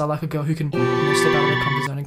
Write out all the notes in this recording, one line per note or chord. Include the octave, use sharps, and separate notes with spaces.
B2 F3 G4 B5 C#6 A6